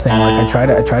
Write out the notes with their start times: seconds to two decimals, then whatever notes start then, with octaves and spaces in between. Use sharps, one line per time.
0.09 A2
0.66 A4